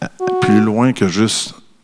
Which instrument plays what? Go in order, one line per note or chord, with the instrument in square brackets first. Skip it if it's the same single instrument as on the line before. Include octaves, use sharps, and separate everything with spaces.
[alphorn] F#4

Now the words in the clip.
plus loin que juste